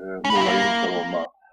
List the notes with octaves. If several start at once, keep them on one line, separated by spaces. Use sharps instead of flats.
C#4
B4
A#3
E4
A#3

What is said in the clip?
nulla jutalommal.